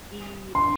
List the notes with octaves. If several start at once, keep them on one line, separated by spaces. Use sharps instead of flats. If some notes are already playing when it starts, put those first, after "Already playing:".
C6